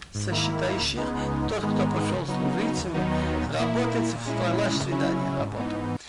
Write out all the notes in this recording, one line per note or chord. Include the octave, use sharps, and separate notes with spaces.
G#2
D#3 A#3 E4
G#2
D#3 A#3 E4
C#2
C#3 G#3 B3 D#4
C#2
C#3 G#3 B3 D#4
G#2
D#3 G#3 B3 D#4
G#2
D#3 G#3 B3 D#4
C#3
F#3 B3 D#4
C#3
F#3 B3 D#4
D#2
D#3 F#3 B3 D#4
D#2
D#3 F#3 B3 D#4
A#2
A#3 E4
A#2
A#3 E4
A#2
G#3 C#4 E4
A#2
G#3 C#4 E4
C#3
F#3 C#4 E4
C#3
F#3 C#4 E4
G#2
E3 B3 D#4